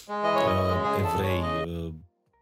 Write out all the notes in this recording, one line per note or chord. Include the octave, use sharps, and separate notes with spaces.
G#3
E3 D#5
F#2 C#5
D#5
F#2
G#3
C#3 G#4
E2
A4
E2
C#5
G#3
C#3 D#5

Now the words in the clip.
uh, evrei, uh,